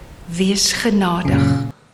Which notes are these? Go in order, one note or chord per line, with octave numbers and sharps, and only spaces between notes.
F#2 A#2 C#3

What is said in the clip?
wees genadig.